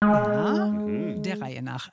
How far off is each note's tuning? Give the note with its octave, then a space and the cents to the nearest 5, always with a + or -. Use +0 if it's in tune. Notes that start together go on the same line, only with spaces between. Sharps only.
G#3 +15